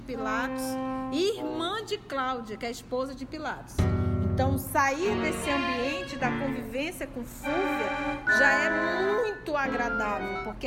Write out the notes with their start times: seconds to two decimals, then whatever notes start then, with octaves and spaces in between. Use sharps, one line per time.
0.15 C4
1.36 B2
3.79 E2 G2 B2
5.03 D#2 A2 F#3 A#3
5.43 C#4 F4
5.83 C#5
6.19 A#2 D3
7.43 C#4 D4 G5
8.27 G#3 C4 E4 F#6 A6
9.64 F#2 A3 C4 E4
9.87 F5
10.04 D#5
10.19 G3 F#5
10.35 E6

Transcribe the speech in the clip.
Pilatos, e irmã de Cláudia, que é a esposa de Pilatos. Então, sair desse ambiente da convivência com Fúvia já é muito agradável, porque